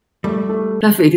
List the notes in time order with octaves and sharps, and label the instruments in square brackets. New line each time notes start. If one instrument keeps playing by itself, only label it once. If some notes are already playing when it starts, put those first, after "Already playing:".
[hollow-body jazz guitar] G3 [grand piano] A3
[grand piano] A3